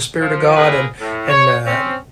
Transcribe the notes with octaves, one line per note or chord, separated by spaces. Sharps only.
F3
A#3 C4 E4 G#4 A#4 B4
A2
C#5
C4 C#4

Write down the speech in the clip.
Spirit of God and and uh,